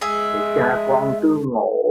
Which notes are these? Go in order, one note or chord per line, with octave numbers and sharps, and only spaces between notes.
G#3 G#4 E5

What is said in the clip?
Thì cha con tương ngộ